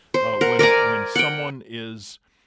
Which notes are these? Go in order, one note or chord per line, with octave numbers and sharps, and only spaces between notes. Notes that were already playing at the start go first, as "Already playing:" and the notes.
C5
A#4 F#5
A#4 D5 G#5 A#5
F#5 G5